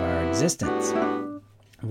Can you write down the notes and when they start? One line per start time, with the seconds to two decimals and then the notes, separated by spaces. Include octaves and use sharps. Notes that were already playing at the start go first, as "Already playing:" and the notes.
Already playing: C3 E3 B3 E4
0.63 A2 G3 B3 D4 F#4
0.95 E4
1.02 D4